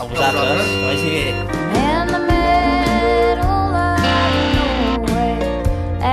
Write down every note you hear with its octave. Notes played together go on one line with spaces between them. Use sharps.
G2 B4 F6
E4
F5
C#4
A3
A#4
C4 D4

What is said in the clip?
A vosaltres, que vagi bé.